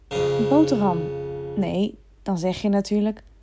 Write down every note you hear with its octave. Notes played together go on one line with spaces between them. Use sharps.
F2 C#3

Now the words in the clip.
boterham? Nee, dan zeg je natuurlijk: